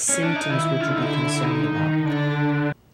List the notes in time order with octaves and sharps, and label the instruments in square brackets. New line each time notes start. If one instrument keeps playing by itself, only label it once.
[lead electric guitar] C#4
D4
D#4
[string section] D#3 [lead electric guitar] E4
[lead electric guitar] E4
[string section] D3 [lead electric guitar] F4
[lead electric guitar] E4
D#4
E4
D#4
[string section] D#3
[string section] D3 [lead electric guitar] D4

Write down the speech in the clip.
symptoms would you be concerned about?